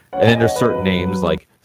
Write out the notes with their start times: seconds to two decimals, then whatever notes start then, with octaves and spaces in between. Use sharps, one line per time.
0.13 C#4 C#5 F#5
0.27 D#5 G#5
0.38 D#5
0.41 C#4 C#5 F#5
0.56 B4 D#5
0.70 F#3 B4
0.98 F#3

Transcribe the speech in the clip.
And then there's certain names like